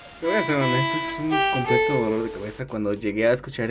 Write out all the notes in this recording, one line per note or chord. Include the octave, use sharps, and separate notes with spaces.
E4
E4
G4
A4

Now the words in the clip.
te voy a ser honesto, es un completo dolor de cabeza cuando llegué a escuchar